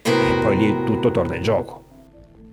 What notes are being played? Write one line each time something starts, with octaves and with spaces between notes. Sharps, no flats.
A2 C3 F#3 B3 F#4 A#4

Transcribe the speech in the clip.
eh, poi lì tutto torna in gioco.